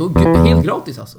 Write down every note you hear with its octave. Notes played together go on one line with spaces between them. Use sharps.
E2
E3
E2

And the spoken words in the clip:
Och helt gratis alltså.